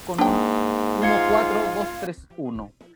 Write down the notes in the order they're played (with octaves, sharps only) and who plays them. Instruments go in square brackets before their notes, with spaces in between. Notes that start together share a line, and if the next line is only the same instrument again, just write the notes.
[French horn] G#2 [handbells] A#3 [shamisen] D4 G5
[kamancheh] F4 [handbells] F5 G#6 C#7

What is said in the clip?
con un 1-4-2-3-1